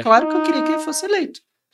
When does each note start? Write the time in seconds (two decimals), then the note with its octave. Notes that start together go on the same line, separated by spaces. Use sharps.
0.18 D#4